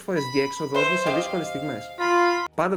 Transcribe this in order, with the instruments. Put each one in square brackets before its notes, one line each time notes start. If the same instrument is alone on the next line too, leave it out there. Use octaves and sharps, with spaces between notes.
[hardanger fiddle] B5
[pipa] B4 E5 C6 [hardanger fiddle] C5
[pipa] C4 G4 D#5 [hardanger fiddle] F5
[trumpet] F4 [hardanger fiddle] B5